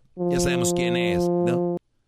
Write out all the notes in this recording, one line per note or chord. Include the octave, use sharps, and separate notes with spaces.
F3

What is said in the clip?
ya sabemos quién es, ¿no?